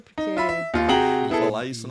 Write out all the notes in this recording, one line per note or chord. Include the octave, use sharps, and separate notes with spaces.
D#4
F4 E5 B5
E5
D#2 F4
C3 F#4 G#4 G5 A#5 F#7
B3 E4 G#4 A4